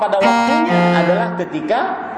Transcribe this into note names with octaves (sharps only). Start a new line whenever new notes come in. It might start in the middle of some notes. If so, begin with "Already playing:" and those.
A#3
F3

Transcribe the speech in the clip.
pada waktunya adalah ketika